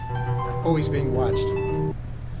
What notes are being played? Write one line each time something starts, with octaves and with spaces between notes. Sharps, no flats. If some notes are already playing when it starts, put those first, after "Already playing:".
Already playing: A5
B2
G5
B2
C6
B2
D#3
G2
D#3
G2
F#3 B5
F#3
A5
D#3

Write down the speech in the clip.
always being watched.